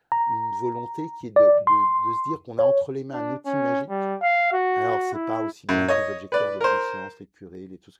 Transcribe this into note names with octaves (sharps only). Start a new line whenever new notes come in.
A#5
D5
C6
C#5
D4
C#4
G3
F5
F#4
E4
F#2
C#5 D#5
B4 D5
A#4 C5